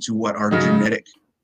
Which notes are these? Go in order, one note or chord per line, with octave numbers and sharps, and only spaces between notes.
C#3 F#3 D#4